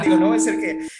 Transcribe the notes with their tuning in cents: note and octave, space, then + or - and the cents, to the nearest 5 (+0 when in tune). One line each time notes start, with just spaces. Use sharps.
D#4 +35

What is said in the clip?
Digo, no va a ser que